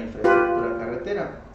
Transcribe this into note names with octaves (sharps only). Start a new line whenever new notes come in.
F4 G4 B4